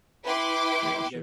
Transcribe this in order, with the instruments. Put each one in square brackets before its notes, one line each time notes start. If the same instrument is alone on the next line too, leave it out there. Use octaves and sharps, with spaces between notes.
[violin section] E4 B4 G5 C6 D6